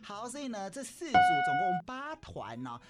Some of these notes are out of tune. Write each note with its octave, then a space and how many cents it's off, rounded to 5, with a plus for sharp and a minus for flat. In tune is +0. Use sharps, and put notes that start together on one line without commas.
F#5 -25